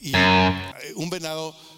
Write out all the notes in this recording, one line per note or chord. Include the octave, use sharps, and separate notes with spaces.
F#2